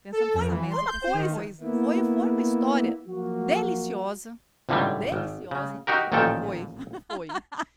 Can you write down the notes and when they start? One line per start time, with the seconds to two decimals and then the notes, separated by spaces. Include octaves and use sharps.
0.12 A4
0.34 F2
0.50 E3
0.70 C6
0.86 G6
1.02 C5
1.14 D#3
1.61 A#3 B3 E4
3.08 F3 F#3 A#3 F#4
4.69 G#1 C#2 A2 D3 F#3 G3
5.12 G#1
5.51 C#3
5.87 D#4 F#4 G4 A#4
6.12 A1 A#2 D#3 F3 A4 G5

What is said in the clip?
Pensando em Foi- pensamentos, foi uma coisa. coisas. Foi, foi uma história deliciosa. Deliciosa. Ai, que delícia. Foi. Foi.